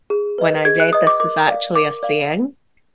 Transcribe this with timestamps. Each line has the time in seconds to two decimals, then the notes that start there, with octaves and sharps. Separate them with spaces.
0.10 G#4
0.38 B4 D#5
0.65 G#4 G#6
0.80 F#6
0.93 B4 D#5 D#6
1.07 D6
1.20 A#4 D6
1.48 D5 F5
1.76 A#4 D6
2.03 D5 F5